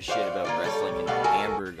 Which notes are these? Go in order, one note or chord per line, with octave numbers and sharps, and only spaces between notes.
F#4 C5 D5 F5
A#3 F4 D5
G3 A4 C#5
B2 G3 A3 D5 F5 F#5
F#4 A4 A#4 G#5 A5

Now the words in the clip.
shit about wrestling in Hamburg